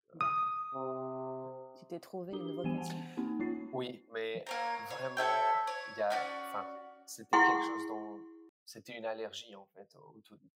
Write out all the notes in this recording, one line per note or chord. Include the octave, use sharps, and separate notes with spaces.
D#6
C3
D4 F#4 G4 G7
E3 B3 C5 G#5 D#7
F#5 A5
A#3 C4 D#4
A#3 C#4 F4 C#5 C7
A#3 C#5 A#5
C#5
A4 C#5 E5 G5
C#5
C#4 F#4 D5
E4 G#4 F#5 C6 C#6